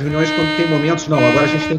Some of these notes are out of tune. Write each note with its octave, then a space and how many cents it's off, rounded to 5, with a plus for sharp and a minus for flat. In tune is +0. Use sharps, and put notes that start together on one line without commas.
D#4 -20
D#4 -35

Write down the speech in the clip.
reuniões quando tem momentos, não, agora a gente tem